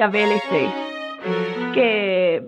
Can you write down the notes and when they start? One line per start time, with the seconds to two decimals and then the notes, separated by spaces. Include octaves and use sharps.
0.13 C#5 F5 A#5 C#6
0.47 C#4 D#4 F#4
0.81 D#5
1.22 F3 F#3 A4 A#4
1.59 B3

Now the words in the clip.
Abilities, que